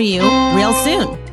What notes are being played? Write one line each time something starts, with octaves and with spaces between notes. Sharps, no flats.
C4 C5
C5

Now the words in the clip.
you real soon.